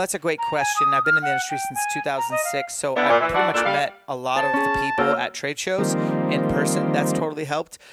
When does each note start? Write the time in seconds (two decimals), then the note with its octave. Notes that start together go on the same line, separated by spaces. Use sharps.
0.39 A#5
0.60 G#5
0.76 D#6
1.05 F6
1.22 F#5
1.50 G5
1.75 G#5
2.18 A#5
2.31 D#5
2.44 F5
2.96 B3 D4 E4
3.09 A#2
3.21 E3
3.34 E3 D4 F#4 D5 E5 F#5
3.53 A#2 D4 A4
3.65 G3 F5
4.36 C5 A5
4.53 C#4 G#4
4.98 A#3 F#4 C5 C#5 E6 F6
5.78 D#3 F3 G3 A#3 C4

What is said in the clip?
that's a great question. I've been in the industry since 2006, so I've pretty much met a lot of the people at trade shows in person. That's totally helped.